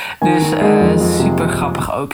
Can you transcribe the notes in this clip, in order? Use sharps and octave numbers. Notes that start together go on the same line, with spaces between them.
D#3 G#5
D#3
G#3
F2
F2
C3